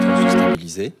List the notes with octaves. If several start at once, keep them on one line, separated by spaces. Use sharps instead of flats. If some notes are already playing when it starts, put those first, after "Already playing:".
Already playing: F#3 A#3 C#4